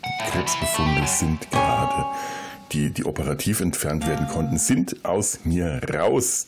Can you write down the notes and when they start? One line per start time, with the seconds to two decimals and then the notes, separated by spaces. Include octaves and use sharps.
0.04 F#5
0.18 A2
0.31 C2
0.46 E3
0.62 E5
0.74 A3
0.87 G4
1.02 F#2
1.53 G3 C#4
4.01 A3 F5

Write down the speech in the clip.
Krebsbefunde sind gerade, die, die operativ entfernt werden konnten, sind aus mir raus.